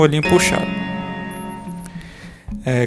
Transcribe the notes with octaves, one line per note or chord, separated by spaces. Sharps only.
F2 C#3 F#3 G#3 D#7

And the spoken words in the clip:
olhinho puxado. É,